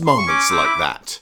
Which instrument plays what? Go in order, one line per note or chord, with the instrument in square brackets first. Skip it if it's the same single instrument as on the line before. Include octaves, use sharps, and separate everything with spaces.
[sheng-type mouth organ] C6
C#6
[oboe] C#4 [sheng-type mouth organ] D6
[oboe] C4
E4